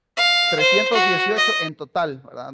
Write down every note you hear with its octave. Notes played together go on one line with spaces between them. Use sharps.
F5
C5
F#4
D#5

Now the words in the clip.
318 en total, ¿verdad?